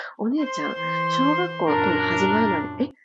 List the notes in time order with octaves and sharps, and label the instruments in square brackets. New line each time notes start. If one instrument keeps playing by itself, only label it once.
[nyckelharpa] C5 C6
[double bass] E3
[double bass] F#2 A#2 [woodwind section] D4 [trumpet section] A#4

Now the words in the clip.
お姉ちゃん、小学校が今度始まるまで、え、